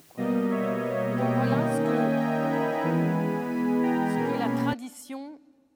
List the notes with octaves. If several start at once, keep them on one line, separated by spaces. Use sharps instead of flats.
B2 G3 A#3 D#5
C#5 E5
D#5 G5
D#3 A#3 C#4
E5 G#5
G5 A#5
G#5 B5
E3 G#3 B3
G#5 B5
G5 A#5
B2 A#3 C#4 G#5 B5